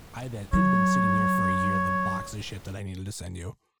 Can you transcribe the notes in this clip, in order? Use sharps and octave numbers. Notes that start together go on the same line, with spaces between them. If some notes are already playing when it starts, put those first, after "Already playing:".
F#3 C#5